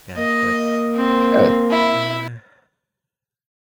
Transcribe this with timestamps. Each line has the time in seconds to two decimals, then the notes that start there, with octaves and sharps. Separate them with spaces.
0.17 A#3 D#5
0.95 C4
1.71 E4